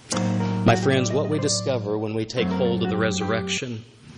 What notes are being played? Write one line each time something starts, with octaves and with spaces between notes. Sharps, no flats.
A2 F#3 A#3 D#4 C5
A#4
F#4
G4
D5
D#5
D#5
D5
C5
D5
F#2 F#3 A3 C4 C5
A#4
A4
F#4
G4
G4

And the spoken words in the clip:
My friends, what we discover when we take hold of the resurrection,